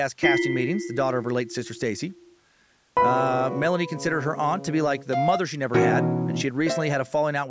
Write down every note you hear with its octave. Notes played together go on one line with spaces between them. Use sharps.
E4 F4 B6 C7 G7
A#2 C#3 F#4 B4 B5
C#3
F5
B2 E3 C#4 D#4 F#4 A#4
C5 E5